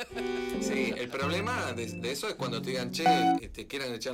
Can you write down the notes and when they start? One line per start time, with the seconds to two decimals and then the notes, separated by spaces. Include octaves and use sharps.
0.12 G1 B3 F#4 G4
0.54 G3 A3 C4
1.22 G2 F3 E7
2.39 C#3 F#3
3.06 F3 C#4 E4 F#5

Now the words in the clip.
Sí, el problema de, de eso es cuando te digan, che, eh, te quieren echar